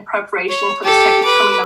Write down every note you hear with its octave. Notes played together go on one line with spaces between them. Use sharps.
C#5
G4 A4
B4 D6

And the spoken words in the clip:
preparation for the second coming of